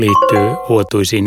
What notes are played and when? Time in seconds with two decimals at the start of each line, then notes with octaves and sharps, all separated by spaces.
0.08 C#6
0.15 C6
0.22 C5
0.29 B4
0.36 F#5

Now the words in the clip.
liittyy vuotuisiin